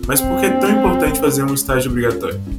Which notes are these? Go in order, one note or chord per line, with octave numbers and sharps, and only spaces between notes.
C4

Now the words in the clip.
mas por que é tão importante fazer um estágio obrigatório?